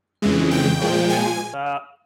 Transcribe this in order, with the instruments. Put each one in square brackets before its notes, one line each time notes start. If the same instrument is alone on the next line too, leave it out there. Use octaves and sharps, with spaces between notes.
[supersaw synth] F2 C#3 E3 G#3
G5
A#2 F3 G#3
G#5